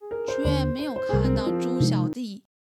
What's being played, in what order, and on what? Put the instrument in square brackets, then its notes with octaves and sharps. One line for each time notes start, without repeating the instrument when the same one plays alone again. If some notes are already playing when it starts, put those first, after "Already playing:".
Already playing: [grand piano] G#4
A#4
C5
[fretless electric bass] D#2 D3 G3 D4 [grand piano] C5
[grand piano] C5
C5
G#4
[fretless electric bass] C2 C3 G3 [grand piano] A#4
[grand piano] C4
C4
F3
[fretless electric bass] C3 F3 G#3 [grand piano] D#3